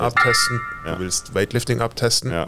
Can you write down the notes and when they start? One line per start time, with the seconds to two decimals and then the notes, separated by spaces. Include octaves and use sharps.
0.17 D6 E6 F6 A6 A#6 C7